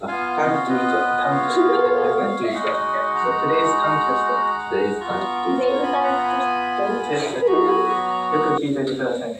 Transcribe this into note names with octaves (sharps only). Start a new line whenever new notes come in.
B3 F4 F5 G#5
D#5
C#5 F5
B4 D#5
C#5 F5
G#3 D#4 F#4 D#5 F#5
F#5 A#5
B3 F4 A#5 C#6
A#5 C#6
G#5 B5
F#5 A#5
G#5 B5
G#5 B5
A#5
B5
F#3 B3 F#4 A#5 C#6
G#5 B5
A#5 C#6
A#5 C#6
F#5 A#5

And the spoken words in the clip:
tongue twister ですね。トゥイスター Okay. So, today's tongue twister. Today's タンクトゥイス全タンクとしてる twister よく聞いておいてくださいね。